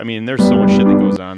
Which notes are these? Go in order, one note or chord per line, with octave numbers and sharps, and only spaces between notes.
G3 B3
G3 B3
B3 D4